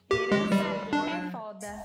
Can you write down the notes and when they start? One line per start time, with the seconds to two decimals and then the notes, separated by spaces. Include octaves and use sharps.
0.11 G4
0.32 G#3
0.52 G3
0.93 D4